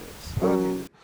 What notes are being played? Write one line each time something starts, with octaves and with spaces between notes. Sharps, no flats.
F#3 C#4 F#4 A#4